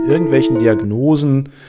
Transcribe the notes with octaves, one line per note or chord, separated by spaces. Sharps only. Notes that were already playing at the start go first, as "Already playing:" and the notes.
Already playing: E4
A4
E4
C5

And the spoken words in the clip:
irgendwelchen Diagnosen